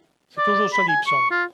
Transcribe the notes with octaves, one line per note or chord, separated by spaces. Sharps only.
D5
B5
G#5
C#6
F4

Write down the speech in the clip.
C'est toujours ça les psaumes.